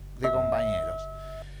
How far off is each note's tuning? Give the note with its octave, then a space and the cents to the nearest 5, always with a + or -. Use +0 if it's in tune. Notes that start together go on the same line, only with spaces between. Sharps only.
E5 -30